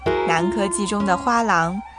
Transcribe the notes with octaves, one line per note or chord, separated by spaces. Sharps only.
E4 F#4 G#4 A#4 C5
F4
C#4